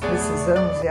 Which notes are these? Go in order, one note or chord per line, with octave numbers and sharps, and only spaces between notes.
A3 B3 G#4 D5
D5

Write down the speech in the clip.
precisamos é